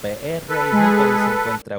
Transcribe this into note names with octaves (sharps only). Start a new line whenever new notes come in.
A4 B4
G#3 G#4